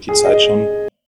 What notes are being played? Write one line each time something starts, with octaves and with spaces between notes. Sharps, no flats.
G#4
D#5